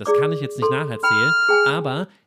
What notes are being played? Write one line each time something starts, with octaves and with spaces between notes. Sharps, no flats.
G#4 D5 D6
A4 C6
G5 B5 F6
G#4 G5 G#5